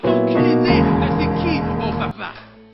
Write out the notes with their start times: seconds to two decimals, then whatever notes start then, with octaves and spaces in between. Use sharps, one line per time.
0.03 A#2 F#3 B3 E4
0.35 B2 A#3 D#4 F#4
0.67 E1 D#2 C#3 G#3